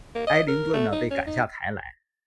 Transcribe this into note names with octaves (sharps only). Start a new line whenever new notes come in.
A#3
D#5
A#4
A3
D#4
C#4
D#4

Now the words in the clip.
埃灵顿呢被赶下台来，